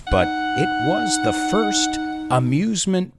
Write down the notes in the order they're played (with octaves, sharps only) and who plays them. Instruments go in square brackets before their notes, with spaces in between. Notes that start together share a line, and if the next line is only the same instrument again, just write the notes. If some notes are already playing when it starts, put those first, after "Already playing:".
[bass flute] D#4 [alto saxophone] F#5